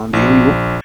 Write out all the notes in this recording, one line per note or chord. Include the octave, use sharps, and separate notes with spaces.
A#1